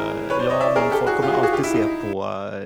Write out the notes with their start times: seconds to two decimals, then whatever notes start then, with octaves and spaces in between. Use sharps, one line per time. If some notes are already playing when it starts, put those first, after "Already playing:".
Already playing: E4 G#4 A#4
0.30 B4 C#5
0.40 C5 D5
0.50 C#5 D#5
0.60 D5 E5
0.76 G#4 A#4
0.91 G4 A4
1.07 F#4 G#4
1.22 F4 G4
1.33 F#4 G#4
1.43 F#4 G#4
1.53 F4 G4
1.64 E4
1.74 D#4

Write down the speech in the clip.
ja, men folk kommer alltid se på